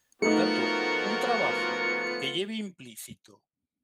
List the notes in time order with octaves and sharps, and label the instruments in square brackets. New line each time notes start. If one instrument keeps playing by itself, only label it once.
[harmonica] F3 B3 F4 [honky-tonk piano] A3 D#4 [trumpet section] F#4 A#4 [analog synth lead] C#7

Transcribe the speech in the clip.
Por tanto, un trabajo que lleve implícito